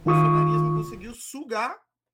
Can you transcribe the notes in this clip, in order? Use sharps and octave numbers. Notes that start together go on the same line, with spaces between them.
D#3 F4 C#6 D#6